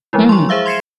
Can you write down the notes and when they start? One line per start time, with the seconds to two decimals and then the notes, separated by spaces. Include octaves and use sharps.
0.13 F3 F#3 G#3 E4
0.29 C6 C#6
0.49 G#4 C5 E5 F5 E6
0.66 C6 G#6 C7 C#7 E7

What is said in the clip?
Mm.